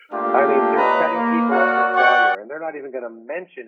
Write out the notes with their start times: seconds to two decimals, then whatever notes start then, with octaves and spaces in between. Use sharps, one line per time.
0.12 A3 A#3 D4 F4 G4
0.78 A#3 B4 C#5 D#5 A#5
1.14 A#3
1.51 F#4 A#4 C#5 D5 F#5
1.94 F#4 D5 F#5 G5 C#6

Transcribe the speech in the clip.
I mean, they're setting people up for failure and they're not even going to mention